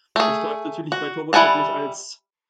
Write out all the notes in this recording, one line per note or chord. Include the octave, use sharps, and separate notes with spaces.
A3 G#4
F#4
G3 E4 F#5 G#5 A5